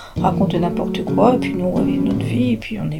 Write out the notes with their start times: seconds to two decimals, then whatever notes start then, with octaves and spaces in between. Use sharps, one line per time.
0.16 G2 D#3 F3 A#3
0.55 F#3 A3
1.06 G#1 C#3 F#3
1.76 G#1 B2 G3 C#4
2.14 A2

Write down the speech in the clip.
raconter n'importe quoi et puis nous on va vivre notre vie et puis on est